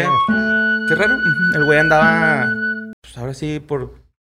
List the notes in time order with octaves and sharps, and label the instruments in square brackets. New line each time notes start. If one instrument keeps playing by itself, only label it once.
[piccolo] C#6
[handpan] A3 [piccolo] F#6
[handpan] A3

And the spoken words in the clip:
Qué raro. Qué raro. El güey andaba, pues ahora sí, por,